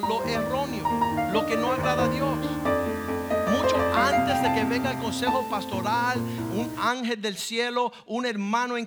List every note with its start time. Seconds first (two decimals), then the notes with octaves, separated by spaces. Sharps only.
0.03 G3 A#5
0.19 C5
0.24 D#2
0.35 D5
0.47 D#3
0.68 D#3
0.85 A#3 A#5
1.01 A#5
1.11 D#3
1.17 F5
1.33 D4 D#5
1.51 D5
1.56 D#3
1.67 C5
1.78 D#2
1.83 D5
1.99 D#2 C5
2.21 D#3
2.43 D4
2.65 F2 D5
2.86 A3
3.08 F2
3.30 A3 D#5
3.47 D5
3.52 F2
3.64 C5
3.75 F2 D5
3.96 G3 F5
4.12 F5
4.18 C3
4.29 G5
4.41 C3 A5
4.62 C3
4.84 C3
5.05 C3
5.27 A3 A5
5.50 C4
5.72 A#2
5.93 C4
6.15 A#2
6.38 C2
6.58 D#4